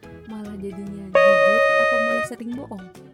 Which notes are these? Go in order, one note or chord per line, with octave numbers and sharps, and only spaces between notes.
C#5 D#5